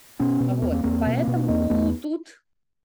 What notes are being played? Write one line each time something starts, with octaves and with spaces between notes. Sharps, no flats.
B2 B3 C#4
B2
C4
E2 B3
A#3 C4
E2 A#3 C4
B2
A#3 C4
B2
E2 A#3 C4
E2 A3 B3